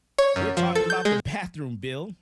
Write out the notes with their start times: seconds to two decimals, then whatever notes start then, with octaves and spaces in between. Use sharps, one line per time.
0.18 C#5
0.36 F#2
0.57 F3
0.75 A4
0.90 G6
1.05 G#3